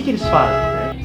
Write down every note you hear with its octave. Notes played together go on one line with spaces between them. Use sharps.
G#4 E5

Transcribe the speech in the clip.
que eles fazem?